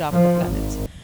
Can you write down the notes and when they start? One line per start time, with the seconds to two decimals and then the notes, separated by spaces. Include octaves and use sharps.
0.12 F3
0.47 G#1